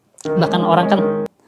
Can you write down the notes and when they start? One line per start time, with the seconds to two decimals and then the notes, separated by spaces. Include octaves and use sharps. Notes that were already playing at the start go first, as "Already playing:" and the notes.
0.25 D#3
0.43 G#3 C#4
0.62 D#3
0.80 G#3 C#4
0.98 D#3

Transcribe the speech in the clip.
bahkan orang kan